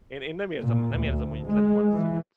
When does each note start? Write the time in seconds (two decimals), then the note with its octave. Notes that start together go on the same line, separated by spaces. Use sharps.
0.59 A#2
0.95 D2
1.46 G#3
1.92 E3